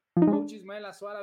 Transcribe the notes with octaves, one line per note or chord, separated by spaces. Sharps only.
F3
D#4
G#3
D4